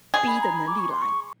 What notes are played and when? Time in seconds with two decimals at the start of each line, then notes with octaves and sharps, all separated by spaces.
0.14 G#4
0.27 B5
0.41 A#5
0.54 B5
0.67 D6
0.78 C#6
0.90 C6
1.01 C#6